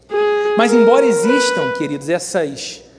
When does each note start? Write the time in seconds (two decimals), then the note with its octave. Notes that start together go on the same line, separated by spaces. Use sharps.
0.12 G#4
0.69 A#4
1.25 B4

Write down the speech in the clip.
Mas, embora existam, queridos, essas